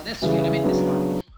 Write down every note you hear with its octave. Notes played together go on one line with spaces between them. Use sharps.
C#3 E3 G3
C#3 F#3 B3 D4